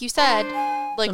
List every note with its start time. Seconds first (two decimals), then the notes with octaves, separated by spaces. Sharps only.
0.18 D4 C5 C6
0.55 G#5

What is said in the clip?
you said, like